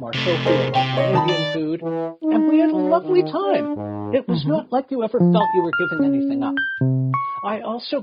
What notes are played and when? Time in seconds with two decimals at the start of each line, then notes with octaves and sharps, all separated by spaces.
0.14 C3 A3
0.45 G#4 A#4 C5
0.75 C3 G5
0.97 C#5 D#5
1.13 D#3 A5 B5
1.29 D5
1.82 E3
2.24 D#4
2.73 F#3
3.03 D#3
3.42 D4
3.76 G#2
5.20 F3
5.41 A5
5.73 F6
5.99 C#4
6.57 G6
6.81 C3
7.14 C#6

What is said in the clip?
more tofu, a lot more Indian food, and we had a lovely time. It was Mhm. not like you ever felt you were giving anything up. I also